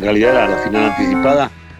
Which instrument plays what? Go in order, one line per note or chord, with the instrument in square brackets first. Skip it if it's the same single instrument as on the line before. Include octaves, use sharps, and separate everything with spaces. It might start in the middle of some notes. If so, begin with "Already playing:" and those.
[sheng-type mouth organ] D#4 F#4 C5 [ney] D5
[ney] D4 [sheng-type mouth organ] F5 G#5 C#6
[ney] C4
[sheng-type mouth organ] A4 F#5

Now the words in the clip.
realidad era la final anticipada,